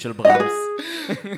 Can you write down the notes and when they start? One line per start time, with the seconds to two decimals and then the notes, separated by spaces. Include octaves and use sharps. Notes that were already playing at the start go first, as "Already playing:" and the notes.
0.25 D#5
0.30 F#5
0.35 B4
0.40 G#4